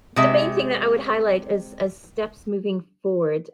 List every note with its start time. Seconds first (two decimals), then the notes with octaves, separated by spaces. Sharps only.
0.16 C3 G#3 E5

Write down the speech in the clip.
the main thing that I would highlight as as steps moving forward.